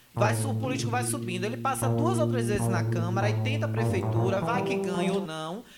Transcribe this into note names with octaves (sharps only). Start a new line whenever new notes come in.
A#2
A2
C#3
A#2
A2
A#2
A#2
A#2
A2
A#2
A2
A#2
A2
A#2
G2
A2
A#2
E3
G3
F3
G3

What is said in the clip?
Vai, o político vai subindo. Ele passa duas ou três vezes na Câmara, aí tenta a prefeitura, vai que ganha ou não.